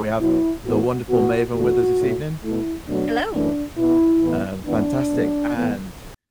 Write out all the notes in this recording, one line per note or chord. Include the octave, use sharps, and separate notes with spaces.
B2 F#3 B3 E4
A2 E3 B3 F#4
E2 B2 B3 F#4
E2 D3 A3 F#4
A2 A3
B2 A3 E4
B2 F#3 A3 D4
F#2 E3 A3 D4
B2 B3 E4
A2 E3 B3
E2 E3 B3 D4
B2 F#3 A3
A2 E3 B3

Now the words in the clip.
we have the wonderful Maven with us this evening. Hello. Um, fantastic. And